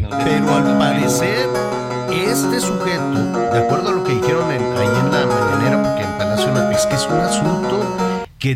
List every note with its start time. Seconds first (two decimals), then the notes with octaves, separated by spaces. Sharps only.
0.11 C#3
0.20 G#4
0.29 G#3
0.47 C#3 B4
0.65 G#3
0.83 C#3
1.01 B2
1.19 B2
1.37 B2
1.55 G#3 C#5
1.72 B2
1.90 B2
2.08 F#3
2.26 C#3
2.43 F#3
2.62 F#3 B4
2.80 F#3
2.98 C#3
3.15 F#3
3.34 A#2
3.51 A#2
3.69 F#3
3.87 F#3
4.05 F#3
4.22 B2 B4
4.41 B2
4.59 B2
4.76 B2 C#5
4.86 A#4
4.94 F#3 B4
5.12 B2 A#4
5.30 G#3 G#4
5.41 A#4
5.48 C#3
5.53 G#4
5.65 G#3
5.84 G#3
6.02 G#3
6.20 G#3
6.37 G#3 F#4
6.55 G#3 F4
6.73 G#3 D#4
6.91 G#3 C#4
7.10 A#2
7.27 G#3
7.45 F#3
7.63 B2
7.81 F#3
7.98 F#3 A#3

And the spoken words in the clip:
nos dé Pero al parecer, este sujeto, de acuerdo a lo que dijeron en- ahí en la mañanera, porque en Palacio, es que es un asunto que